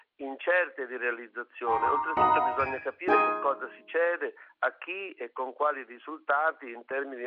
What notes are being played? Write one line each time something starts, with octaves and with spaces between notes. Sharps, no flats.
G5 A#5 C6
A#5 C6 D6
D#5 F5 F#5 A#5 B5 D#6
G#6 D7 D#7
D#4 F4 G#4 G5 G#5